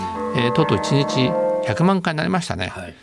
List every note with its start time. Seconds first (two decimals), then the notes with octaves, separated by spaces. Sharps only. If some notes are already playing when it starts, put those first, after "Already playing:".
Already playing: A3
0.15 G2
0.38 G2
0.61 D#3
0.85 A3
1.08 F3